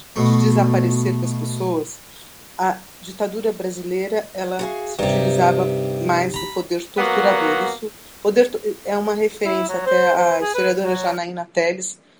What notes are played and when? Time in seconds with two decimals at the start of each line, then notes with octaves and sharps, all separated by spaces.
0.16 B2 A3
4.59 F#4 G#4 F5
4.99 G2 C3 D#4 G4
6.34 A#5 B5
6.99 F#3 A#3 B3
9.45 E4
9.68 F#3
9.86 C5
10.18 C5
10.41 G#4
10.54 B4
10.81 F#3